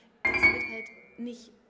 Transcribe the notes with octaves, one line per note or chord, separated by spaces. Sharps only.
C7
D7
C#7